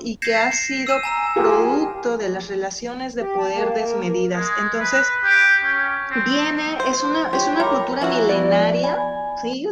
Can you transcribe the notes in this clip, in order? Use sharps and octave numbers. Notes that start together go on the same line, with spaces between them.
G6 G#6 A#6 C7 C#7 E7
C#7
E6 D#7 E7
G#5 A#5 E6
F4 G4 G#4 A#4
G4
A5
A#3
A#4
G#3
B4
G4
C#4
C4
C5 C6
G4 C#5
A#4 C#5 A#5 B5 D6
E3 F3 E4 F#4
B3 D5
G#5 B5